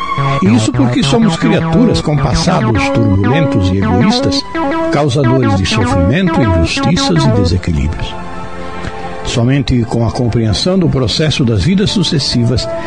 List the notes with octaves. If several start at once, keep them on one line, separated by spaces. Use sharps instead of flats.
C#3
A2
B2
C#3
E3
E3
E3
C#3
E3
F#3
A3
C#4
B3
C#4
A3
B3
A3
B3
C#4
E4
C#4
E4
E4
C#4
A3
B3
C#4
E4
C#4
E4
C#4
C#4
E4
A3
B3